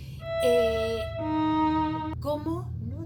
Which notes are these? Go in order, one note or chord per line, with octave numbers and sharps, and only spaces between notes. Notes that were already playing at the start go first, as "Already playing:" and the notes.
E5
D#4